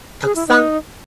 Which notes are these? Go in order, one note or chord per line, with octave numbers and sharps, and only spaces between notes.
G#4
E4
D#4